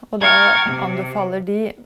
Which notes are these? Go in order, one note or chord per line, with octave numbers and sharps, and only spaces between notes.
G5 A#5 C#6 F6 G#6 A6
C3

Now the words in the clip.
Og da anbefaler de